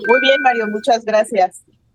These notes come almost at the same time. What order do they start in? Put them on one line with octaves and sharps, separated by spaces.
G6 D7 F#6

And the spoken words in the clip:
Muy bien, Mario, muchas gracias.